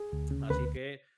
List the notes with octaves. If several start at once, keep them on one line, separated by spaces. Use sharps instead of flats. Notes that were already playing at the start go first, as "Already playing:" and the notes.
Already playing: G#4
D2
C#3
D2 B4